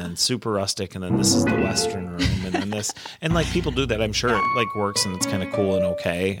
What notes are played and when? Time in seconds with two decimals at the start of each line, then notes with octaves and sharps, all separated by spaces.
1.09 C2 G2
1.30 C#3 E3 B3 C#4
1.46 D#1 A3 F4 F#6 B6 D#7
1.58 D#1 E7
1.74 A4 F5
3.30 A#1 F2
4.35 C#6
4.96 B4
5.21 C#4
5.53 D5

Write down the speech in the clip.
then super rustic, and then this is the western room, and then this, and like people do that. I'm sure Yeah. it like works and it's kind of cool and okay.